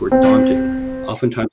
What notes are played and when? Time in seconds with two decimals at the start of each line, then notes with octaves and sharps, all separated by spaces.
0.12 C4